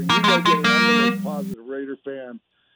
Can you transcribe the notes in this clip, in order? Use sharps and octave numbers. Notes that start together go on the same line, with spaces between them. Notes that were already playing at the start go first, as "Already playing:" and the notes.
Already playing: F3
A#3
G#3
A#3
G#3
G3 A#3